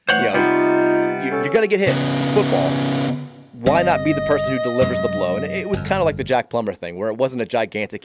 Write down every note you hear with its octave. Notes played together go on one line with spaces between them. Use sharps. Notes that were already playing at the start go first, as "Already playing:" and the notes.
E3 A3 C5 C#5 F#5
C3 G3 B3 D#4 F4
C#4 A4
C#3 B3
G1 G3 C4 D#5
F#2 C3 G#3
G1 F2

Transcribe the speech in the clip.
You know, y- y- you're going to get hit. It's football. Why not be the person who delivers the blow? And it was kind of like the Jack Plummer thing, where it wasn't a gigantic